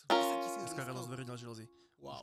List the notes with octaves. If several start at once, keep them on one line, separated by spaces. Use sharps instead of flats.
C#4 F4 A#4